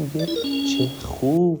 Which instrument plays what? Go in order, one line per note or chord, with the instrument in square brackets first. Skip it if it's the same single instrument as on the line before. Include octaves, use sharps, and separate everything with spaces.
[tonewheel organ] D5
E4
A#4
C#4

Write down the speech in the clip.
میگه چه خوب